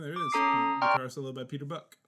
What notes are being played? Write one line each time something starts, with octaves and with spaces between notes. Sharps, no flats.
D6
C#4 A4 A#5 D#6 C7
D5 G5 A#5 C6 C#6 F6